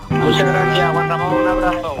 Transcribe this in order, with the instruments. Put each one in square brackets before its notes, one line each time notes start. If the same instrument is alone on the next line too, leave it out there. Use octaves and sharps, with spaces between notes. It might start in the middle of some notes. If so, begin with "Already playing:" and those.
[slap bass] D#3 B3 [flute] G4
[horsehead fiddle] D#4 C5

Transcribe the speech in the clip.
Muchas gracias, Juan Ramón, un abrazo.